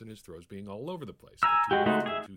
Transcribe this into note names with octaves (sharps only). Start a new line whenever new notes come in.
G#5 A#5 E6
G#3 F#4 G4
G#3 A3 D#4 F#4
G#4 E5